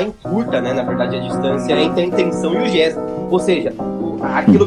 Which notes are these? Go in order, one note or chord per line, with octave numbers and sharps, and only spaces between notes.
B2
F#3 C4 F#4
B2
F#3 C4 F#4
B2
F#3 C4 F#4
B2
F#3 C4 F#4
F#3
B3 D#4 A4
F#3
B3 D#4 A4
F#3
B3 D#4 A4
F#3
B3 D#4 A4
A2
G3 C4 D#4 G4
A2
G3 C4 D#4 G4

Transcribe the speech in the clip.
encurta, né? Na verdade, a distância entre a intenção e o gesto. Ou seja, o, aquilo